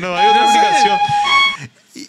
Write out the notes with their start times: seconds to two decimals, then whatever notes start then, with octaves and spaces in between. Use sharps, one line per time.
0.16 G#5
1.24 C#6